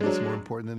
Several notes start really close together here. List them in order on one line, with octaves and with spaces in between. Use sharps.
G#3 D4 F#3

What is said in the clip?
that's more important than